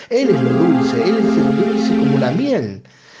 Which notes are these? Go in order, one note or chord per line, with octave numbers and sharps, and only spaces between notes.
A3 C4 G4 G#4 F5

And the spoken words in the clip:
Él es lo dulce, Él es el dulce como la miel.